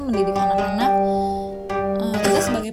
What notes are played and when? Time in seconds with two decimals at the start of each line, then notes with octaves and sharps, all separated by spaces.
0.13 G3 G4
0.35 G3 G4
0.58 G#3 G#4
0.80 G3 G4
1.69 G3 G4
2.14 G#3 G#4
2.25 G3 G4
2.35 E3 E4
2.47 D#3 D#4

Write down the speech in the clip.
mendidik anak-anak uh, kita sebagai